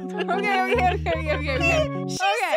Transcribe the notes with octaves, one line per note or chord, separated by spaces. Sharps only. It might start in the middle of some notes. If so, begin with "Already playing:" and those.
Already playing: F#3
G#4
B3 G#4
G#4
A4
D#2 A#4
B4
D#2 C5
C#5
C5
D5
C#3 C#5
F#3